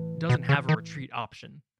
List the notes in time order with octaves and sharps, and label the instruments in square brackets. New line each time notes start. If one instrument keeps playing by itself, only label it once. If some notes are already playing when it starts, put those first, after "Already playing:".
Already playing: [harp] A2 E3 A3
[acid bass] B2
C#3
D#3